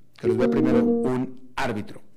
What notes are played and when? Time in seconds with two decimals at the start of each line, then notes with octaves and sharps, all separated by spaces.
0.25 F#4
0.40 A#3
0.55 D#4
0.71 A#3
0.86 A#3